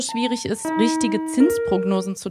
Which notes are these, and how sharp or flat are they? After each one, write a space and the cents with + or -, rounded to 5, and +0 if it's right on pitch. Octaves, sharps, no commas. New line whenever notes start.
A5 +30
D#4 +40
A#4 -5